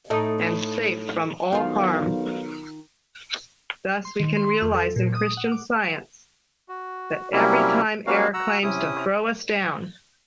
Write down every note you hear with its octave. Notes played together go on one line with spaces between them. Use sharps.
A2 A3 D#4 A4 D#6
B1 D#3 F4 F5
C6
D#3
C6
F2
A4
A#2
D#6
F#5
D6
F#4
C3 F#3 G3 A#3 C#4 E4
F#3 G3 A#3 C#4 F#4 F5
F#4 F#5 A#5 E6
C3 C#4 E4 D#6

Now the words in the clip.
and safe from all harm Thus, we can realize in Christian science that every time error claims to throw us down,